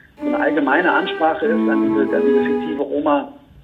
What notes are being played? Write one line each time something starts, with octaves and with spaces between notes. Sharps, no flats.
D4
G4
A3 E4
B3 G#4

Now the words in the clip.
so eine allgemeine Ansprache ist an diese, an diese fiktive Oma,